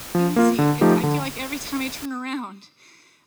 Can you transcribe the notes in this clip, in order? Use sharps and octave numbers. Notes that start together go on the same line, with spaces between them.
F3
A#3 F4
D3
F3 A3 D#4 G4
D3